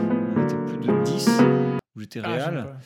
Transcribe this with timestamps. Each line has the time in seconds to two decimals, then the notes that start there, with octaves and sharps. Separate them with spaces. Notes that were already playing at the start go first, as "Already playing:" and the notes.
Already playing: A2 F3 G#3 B3
0.10 B3
0.36 D3 F#3 A#3
0.88 C#3 F3 G#3
1.27 A#3
1.39 C#3 F#3 B3